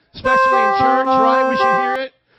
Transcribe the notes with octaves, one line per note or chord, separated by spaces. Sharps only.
C5
G4
C4
C4
C5
G4